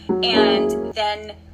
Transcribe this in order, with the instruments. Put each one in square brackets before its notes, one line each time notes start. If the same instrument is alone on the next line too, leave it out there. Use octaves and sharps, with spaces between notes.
[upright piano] F#3
A#3 C#4 E4 G#4
F#3